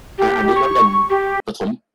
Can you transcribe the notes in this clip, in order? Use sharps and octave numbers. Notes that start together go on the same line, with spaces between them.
G4
C#6
G4